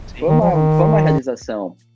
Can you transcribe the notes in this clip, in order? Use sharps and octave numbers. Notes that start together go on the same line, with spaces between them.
D#3
F3
D#3